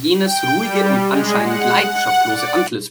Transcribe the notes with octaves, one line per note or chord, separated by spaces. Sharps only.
G5
G3
G#3
F#5
F#5
D5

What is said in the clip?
jenes ruhige und anscheinend leidenschaftslose Antlitz